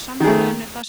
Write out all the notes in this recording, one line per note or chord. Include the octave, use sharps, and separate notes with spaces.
D#3 A3 G#4